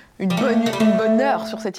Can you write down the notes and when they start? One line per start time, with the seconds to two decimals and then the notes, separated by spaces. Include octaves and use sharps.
0.30 G3
0.37 A3
0.66 A3
0.73 G3
0.80 A3